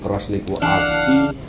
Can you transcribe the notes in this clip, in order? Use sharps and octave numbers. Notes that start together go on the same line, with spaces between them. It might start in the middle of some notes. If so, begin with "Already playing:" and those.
E3 D4 F5 F#5